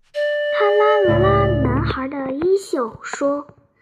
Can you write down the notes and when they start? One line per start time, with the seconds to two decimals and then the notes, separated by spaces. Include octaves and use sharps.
0.15 D5
1.08 C#2 A2